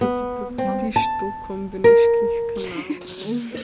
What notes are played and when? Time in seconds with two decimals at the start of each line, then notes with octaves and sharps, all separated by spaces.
0.01 B3
0.58 C4
0.96 A5
1.84 A#4